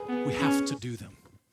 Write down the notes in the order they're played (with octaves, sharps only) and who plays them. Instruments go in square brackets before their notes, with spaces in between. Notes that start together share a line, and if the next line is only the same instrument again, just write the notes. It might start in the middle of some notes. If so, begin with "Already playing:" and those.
Already playing: [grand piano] G#4 B4
[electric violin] B3
C#4